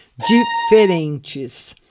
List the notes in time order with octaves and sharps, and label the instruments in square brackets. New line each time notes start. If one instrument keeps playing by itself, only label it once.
[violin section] A#5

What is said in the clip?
diferentes.